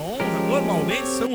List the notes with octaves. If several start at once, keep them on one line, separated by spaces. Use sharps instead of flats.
F3 G#3 C#4 G4 A#4
C4 G4 C#5